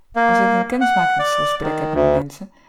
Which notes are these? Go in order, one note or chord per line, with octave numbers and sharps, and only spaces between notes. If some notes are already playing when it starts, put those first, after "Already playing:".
A#3
F#5
D5
D#3
D2